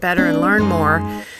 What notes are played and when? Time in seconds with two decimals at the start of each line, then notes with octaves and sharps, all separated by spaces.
0.18 A3 C4 D4
0.58 F#2 G#3 D#4 C5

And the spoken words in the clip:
better and learn more.